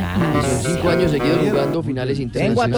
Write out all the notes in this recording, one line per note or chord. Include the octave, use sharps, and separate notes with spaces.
D3 D#3 F#3 A#3
D3
C#3
C3
C3 D#3 F#3 A#3
B2
B2 E3 G#3 C#4 E4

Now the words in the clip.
Ah, y son cinco años seguidos jugando finales Tengo a internacionales.